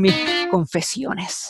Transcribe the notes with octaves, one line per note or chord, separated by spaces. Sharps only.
B3 D#4
D4 F4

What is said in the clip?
mis confesiones.